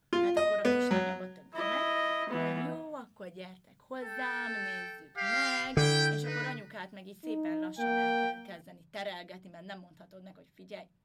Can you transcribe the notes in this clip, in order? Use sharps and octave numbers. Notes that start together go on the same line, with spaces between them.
F4
D#5
B3
F#3
E4 D#5
E3 B3
A4 G5
G4 F5
D3 E4 G5
D#4 B4
D#4
A#3 G5